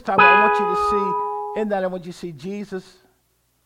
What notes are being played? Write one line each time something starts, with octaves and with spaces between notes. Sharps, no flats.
G#4 B4